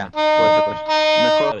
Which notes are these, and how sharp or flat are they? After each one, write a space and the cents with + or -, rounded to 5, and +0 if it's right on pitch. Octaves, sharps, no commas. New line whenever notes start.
D#4 -25
D#4 -15